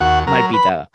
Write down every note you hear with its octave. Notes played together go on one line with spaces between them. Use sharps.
D#2 F#4 F#5
F#3 A#4 A#5
B4 B5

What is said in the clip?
mal pitada.